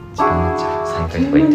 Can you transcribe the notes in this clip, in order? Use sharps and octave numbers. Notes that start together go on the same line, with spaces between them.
D4 E4 F#4 G#4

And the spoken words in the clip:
時間になっちゃう。再開とか言って。